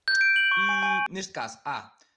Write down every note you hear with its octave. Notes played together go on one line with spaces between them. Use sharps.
G6
D7
F#7
C#6
G#5
G#5